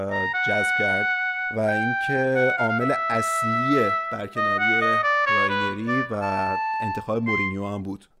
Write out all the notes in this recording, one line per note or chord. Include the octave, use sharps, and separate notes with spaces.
A#5
F#5
G5
F#5
F5
F5
E5
D#5
F#5
D#5
D5
C#5
B4
D5
A5
C6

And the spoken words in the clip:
جذب کرد. و اینکه عامل اصلی برکناری رانیری و انتخاب مورینیو هم بود.